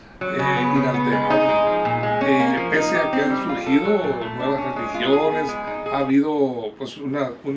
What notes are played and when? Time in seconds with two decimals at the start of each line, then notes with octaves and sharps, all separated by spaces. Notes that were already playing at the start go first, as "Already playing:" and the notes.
0.21 F#3
0.39 C#3
0.57 B3
0.76 C#3
0.94 B3
1.12 G#3
1.30 D#4
1.49 G#3
1.67 F3
1.85 A#2
2.03 G#3
2.21 C#4
2.40 A#3
2.57 F3
2.76 D#4
2.94 G4
3.13 C4
3.30 G3
3.49 F4
3.66 A4
3.85 F#3
4.04 A#2
4.21 A3
4.40 D4
4.58 C#4
4.76 G#3
4.94 F4
5.13 G#4
5.31 B3
5.49 G#3
5.67 D#4
5.86 G#4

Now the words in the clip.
eh, inalterable. Eh, pese a que han surgido nuevas religiones, ha habido pues una,